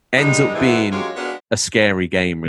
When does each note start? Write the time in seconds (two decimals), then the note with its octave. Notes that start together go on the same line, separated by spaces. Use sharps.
0.16 G2 D3 G3 G#3 D#4
0.54 G#2 B2 E3
0.90 F#2 G#3 F4 G4 C#5
1.15 G#3 B3 D4 F4 F#4 A#4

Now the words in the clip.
ends up being a scary game Mhm.